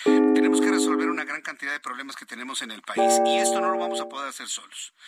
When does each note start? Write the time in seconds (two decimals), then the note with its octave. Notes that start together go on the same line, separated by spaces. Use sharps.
0.06 C4 D#4 G#4
2.96 A#3 F4 G#4 D5 G5